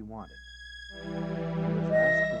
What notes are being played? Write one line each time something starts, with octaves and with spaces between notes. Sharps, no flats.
G#6
E3 G3
D#5 E5 A#6